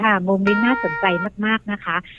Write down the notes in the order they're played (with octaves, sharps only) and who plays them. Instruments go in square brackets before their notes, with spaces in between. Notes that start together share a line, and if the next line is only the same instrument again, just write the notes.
[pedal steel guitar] A#4